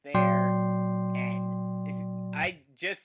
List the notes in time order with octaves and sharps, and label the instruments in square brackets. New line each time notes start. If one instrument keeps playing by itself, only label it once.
[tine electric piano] A#2 F#3 D5 G5 C6